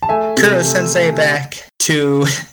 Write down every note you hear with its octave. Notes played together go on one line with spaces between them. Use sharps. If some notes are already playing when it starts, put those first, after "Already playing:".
A5
A3 E5 G#5
C3
A3
A3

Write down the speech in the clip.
Koro Sensei back to